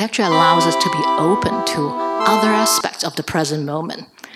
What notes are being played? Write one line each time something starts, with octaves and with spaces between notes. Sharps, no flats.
C6
C4 B5 D6
E4 G4
C4
E4 G4
B3
E4 G4
B3
E4 G4
A3 C6 E6
E4 G4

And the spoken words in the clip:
actually allows us to be open to other aspects of the present moment.